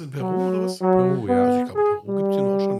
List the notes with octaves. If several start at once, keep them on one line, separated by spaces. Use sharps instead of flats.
F#3
F#3
B3
G#4
G3